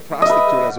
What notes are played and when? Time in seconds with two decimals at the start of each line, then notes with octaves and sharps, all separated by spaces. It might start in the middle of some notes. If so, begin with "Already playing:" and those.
0.22 D#5
0.26 E5
0.30 B4